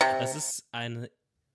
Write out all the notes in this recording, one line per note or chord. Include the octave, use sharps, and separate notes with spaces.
C3